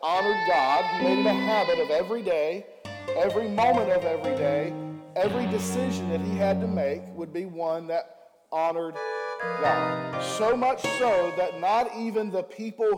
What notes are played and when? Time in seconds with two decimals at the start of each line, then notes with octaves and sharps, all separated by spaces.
0.16 A4
1.00 G3 C4 B4
2.85 D4
3.08 C5
3.30 D#5
3.58 F3
3.74 C5
4.02 A#4
4.24 C4
4.37 D#3
5.25 B1 F#2
8.95 A4 B4 D5 G#5
9.40 F3 A#4 B4 D#5 F5 G#6
9.64 C3 D#4 A#5 A6
10.13 F4 G4 C5 D5 D#5 D6
10.84 C#5 A#5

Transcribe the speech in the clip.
honored God. He made it a habit of every day, every moment of every day, every decision that he had to make would be one that honored God. So much so that not even the people